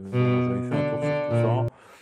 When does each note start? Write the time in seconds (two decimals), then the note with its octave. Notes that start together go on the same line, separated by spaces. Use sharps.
0.13 B2
0.71 D3
1.02 D3
1.31 A#2